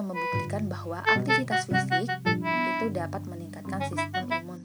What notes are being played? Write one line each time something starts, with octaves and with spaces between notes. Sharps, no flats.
B4
A4
A4
F#4
F#4
F#4
F#4
A4
E4
C#4
E4
F#4
E4